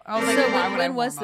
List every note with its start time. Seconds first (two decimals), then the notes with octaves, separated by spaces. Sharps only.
0.14 C4 A4 A#4 C5 D5